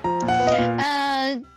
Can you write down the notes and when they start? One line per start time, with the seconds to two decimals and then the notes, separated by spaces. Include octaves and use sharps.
0.04 F3 A#5
0.22 A#2
0.28 F#5
0.40 B3
0.47 D#5
0.52 F5
0.58 A#2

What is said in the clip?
嗯，